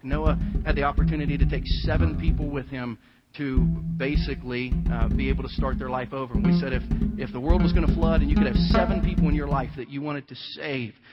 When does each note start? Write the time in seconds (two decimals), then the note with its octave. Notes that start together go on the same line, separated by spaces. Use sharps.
0.12 G#3
0.26 F3
0.41 G#3
0.55 A3
0.70 G#3
0.98 E3
1.27 D3
1.41 D3
1.56 C3
1.70 B2
1.84 G#2
1.95 F2
2.00 E2
2.14 F2
2.28 B2
2.42 C3
3.57 E3
4.15 F3
4.72 F3
4.86 F3
5.01 G#3
5.11 A3
5.15 G#3
5.30 F3
5.58 A3
5.72 G#3
6.35 G#3
6.44 F3
6.74 A3
6.91 A3
7.01 G#3
7.50 G#3
7.60 F3
7.74 G#3
7.88 A3
8.02 G#3
8.17 G#3
8.31 A3
8.36 G#3
8.55 F3
8.70 G#3
8.74 A3
8.89 G#3
9.03 G#3
9.18 F3
9.32 F3
9.51 D3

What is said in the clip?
Noah had the opportunity to take seven people with him to basically uh, be able to start their life over. And we said if, if the world was going to flood and you could have seven people in your life that you wanted to save